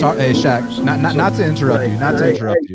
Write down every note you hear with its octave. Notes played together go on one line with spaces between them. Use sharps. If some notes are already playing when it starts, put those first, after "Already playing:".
Already playing: C#3 F#3 A3
C4
A#2 F3 B3
A2 F3 C4
A2 E3 B3
A2 F3
C3 D#3 F#3 A3